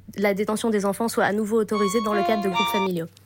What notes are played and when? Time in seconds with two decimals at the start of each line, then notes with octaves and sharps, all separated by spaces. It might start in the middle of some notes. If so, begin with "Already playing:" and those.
1.74 C#6
2.12 F4
2.53 A#5 D6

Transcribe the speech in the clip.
la détention des enfants soit à nouveau autorisée dans le cadre de groupes familiaux.